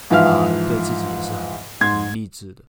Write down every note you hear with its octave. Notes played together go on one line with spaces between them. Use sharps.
G#2 E3 F3 E5 F5 F6
G#2 C6 G#6